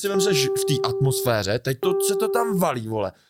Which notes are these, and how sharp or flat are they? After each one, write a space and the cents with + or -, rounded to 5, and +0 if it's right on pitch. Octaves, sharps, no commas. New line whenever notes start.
G4 -10
G4 +0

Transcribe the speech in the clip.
si vem se v té atmosféře, teď to se to tam valí, vole.